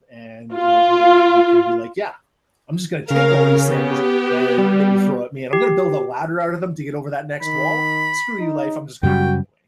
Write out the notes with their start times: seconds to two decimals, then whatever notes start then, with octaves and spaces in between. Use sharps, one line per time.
0.55 F4
3.11 C#3 A#4 F5
3.68 B3 G4
4.58 G3
5.53 G4
7.42 D#3 B5
8.39 D#4
9.03 F#2 C#3 G3 F#4 G5